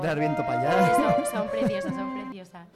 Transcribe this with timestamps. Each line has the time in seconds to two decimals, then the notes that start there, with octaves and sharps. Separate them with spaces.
0.17 D#4 F5
0.65 F4 B4
1.01 D5
1.45 C#5
1.86 C4